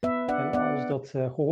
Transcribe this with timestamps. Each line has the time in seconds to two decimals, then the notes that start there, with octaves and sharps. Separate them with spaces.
0.03 B3 B4 E5
0.28 D4 D5 F#5
0.53 B3 D5 F#5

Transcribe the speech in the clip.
En als dat uh,